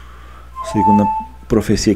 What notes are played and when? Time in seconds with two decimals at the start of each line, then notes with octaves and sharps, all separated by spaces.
0.54 C6
0.62 E5
0.71 A5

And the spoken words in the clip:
segunda profecia